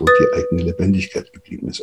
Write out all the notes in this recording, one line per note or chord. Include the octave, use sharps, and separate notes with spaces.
B4 D#6 A6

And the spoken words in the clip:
wo die eigene Lebendigkeit geblieben ist.